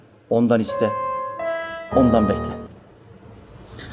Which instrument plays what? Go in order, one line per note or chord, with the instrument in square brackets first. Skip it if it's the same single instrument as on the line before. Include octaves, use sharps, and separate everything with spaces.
[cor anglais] C5 [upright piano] C#5
[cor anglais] E4 [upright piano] E5
[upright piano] D#1 [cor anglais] D#5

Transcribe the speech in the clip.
ondan iste, ondan bekle.